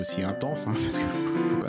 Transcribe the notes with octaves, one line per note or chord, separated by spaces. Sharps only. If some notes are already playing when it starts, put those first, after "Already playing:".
Already playing: D5
F3 C4
B2
G3 D4
C3 E4
F3 C4 D4 F4
D3 E4
F3 B3 F4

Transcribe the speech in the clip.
aussi intense, hein, parce qu'il faut quand